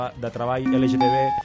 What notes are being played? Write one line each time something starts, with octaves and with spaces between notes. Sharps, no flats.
C4
G#5